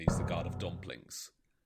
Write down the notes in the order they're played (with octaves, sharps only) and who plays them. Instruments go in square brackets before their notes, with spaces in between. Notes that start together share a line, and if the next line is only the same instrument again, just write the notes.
[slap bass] F#2 B2 F#3 G3